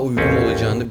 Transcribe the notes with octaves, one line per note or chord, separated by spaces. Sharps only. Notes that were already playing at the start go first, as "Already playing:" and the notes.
A1 D#2 C4 C#4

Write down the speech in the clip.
uygun olacağını